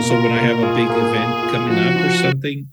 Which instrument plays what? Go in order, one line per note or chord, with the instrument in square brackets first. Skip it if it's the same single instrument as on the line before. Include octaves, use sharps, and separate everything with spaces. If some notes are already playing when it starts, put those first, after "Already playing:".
Already playing: [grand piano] B2 A#3 [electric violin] A#4
[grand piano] F4
A#3
[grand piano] F4 [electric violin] G#4
[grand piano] A#3
A#3
F4
[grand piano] F3 [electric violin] F#4
[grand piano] F3